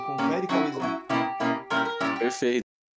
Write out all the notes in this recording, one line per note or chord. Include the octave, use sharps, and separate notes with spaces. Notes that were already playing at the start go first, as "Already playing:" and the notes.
Already playing: G4
A#2 A#3 C#4
F#3 C#4 E4 F#4
F#3 C#4 E4
B2 A#3 C#4 E4 G4
B2 A#3 C#4 E4
A#2 G3 C#4 E4 A#4
A#4
A#2 G3 C#4 E4 G4
G4